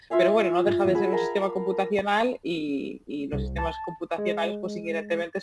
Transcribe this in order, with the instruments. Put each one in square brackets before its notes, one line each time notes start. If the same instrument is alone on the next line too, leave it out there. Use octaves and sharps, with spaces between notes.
[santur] F4 E5 F5 G#5
G#4 B4 F#5 A5
A#4 F5 A5 B5
[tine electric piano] C2
A5
G#3